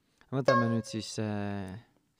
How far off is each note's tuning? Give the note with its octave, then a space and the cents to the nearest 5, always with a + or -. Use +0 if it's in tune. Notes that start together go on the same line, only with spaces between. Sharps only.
C#5 -35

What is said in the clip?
võtame nüüd siis äh